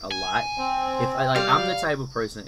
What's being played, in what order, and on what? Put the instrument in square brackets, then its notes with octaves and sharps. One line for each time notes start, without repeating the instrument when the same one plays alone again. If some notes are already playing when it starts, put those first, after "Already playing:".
[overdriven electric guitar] G#5
[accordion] C4
[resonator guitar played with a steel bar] G3 [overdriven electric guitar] F5